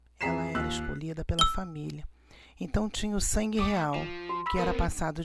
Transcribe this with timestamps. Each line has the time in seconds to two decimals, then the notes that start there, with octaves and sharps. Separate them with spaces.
0.21 F2 G#4 A#5 B6 C7 E7
0.55 D#2 F4 E6 F#6
1.39 E6 G7
3.59 A3 D6 D#6
3.94 F3 E7
4.29 F#4
4.46 B5 E6 B6
4.59 B3 C4 A#4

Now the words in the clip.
Ela era escolhida pela família. Então tinha o sangue real, que era passado